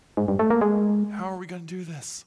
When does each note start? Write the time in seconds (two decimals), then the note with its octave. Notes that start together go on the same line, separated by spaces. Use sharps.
0.17 G#2
0.28 G2
0.39 A3
0.50 A#3
0.61 G#3